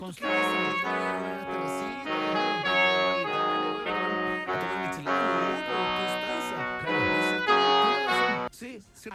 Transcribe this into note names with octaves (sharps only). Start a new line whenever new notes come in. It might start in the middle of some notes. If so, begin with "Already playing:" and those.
G#2 F#3 C#5
F#2 F#3 B3
C#4
F#2 C#3 F#3
G#2 D#3 F#3 D#4
G#4
F#2 F#3 C#5
G#2 D#3 F#3 G#4
G#2 F#3 D#4
F#2 F#3
F#2 C#3 F#3
D#4
B2 F#3
B2 F#3
F#4
G#2 F#3 B4
F#2 C#3 F#3 G#4
B2 F#3 F#4